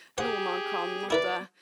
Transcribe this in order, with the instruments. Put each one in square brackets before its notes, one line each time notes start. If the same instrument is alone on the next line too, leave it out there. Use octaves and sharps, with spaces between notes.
[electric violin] G4 G#4 [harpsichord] C5 F#5
[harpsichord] E4 A#4 B4 [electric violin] D5